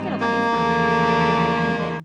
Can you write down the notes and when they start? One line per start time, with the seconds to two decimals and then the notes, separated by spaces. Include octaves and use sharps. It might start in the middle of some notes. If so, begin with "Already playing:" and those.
Already playing: G#2 E3 G3 C4 D#4
0.20 A#3
0.54 E2 C#3 F3 A3 D4
1.79 G#3